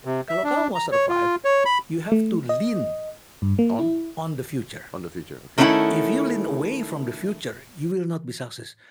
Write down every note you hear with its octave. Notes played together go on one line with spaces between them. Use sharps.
C3
E5
D4
A#5
C#5
F4
C#5
B5
A3
D#5
G2
A#3
E4
D#3 A3 C#4 D4 E4 F#5